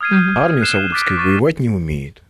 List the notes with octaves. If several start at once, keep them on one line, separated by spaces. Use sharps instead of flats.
D#6 F6 G#6 C7 D#7
G6
F#6 C7 E7 G7
D6 D#6 F#6 A6 B6 D7
C#6 A6 D#7